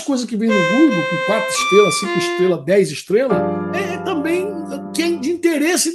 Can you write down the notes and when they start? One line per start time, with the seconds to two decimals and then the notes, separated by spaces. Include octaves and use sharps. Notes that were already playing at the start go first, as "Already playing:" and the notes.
0.48 C5
0.89 C5
1.56 D6
2.05 F4
3.30 G2 F3 G#4 D5 F5 D6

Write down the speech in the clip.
coisas que vem no Google, com quatro estrelas, cinco estrelas, dez estrelas, é, é também que é de interesse